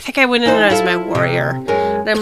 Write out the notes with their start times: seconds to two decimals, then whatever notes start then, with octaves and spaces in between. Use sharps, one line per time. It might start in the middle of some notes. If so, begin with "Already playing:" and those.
0.46 E3 D#4 C5
0.70 E4 F4 A4
1.15 C3
1.68 F#2 G#3 A#4